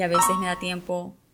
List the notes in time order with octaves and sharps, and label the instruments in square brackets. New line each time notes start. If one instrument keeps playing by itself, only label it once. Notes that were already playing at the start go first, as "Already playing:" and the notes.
[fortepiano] E6
A#5
C#6